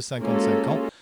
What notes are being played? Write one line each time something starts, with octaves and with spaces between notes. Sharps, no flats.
G#3 A#3 C#4 F4 F#4 A4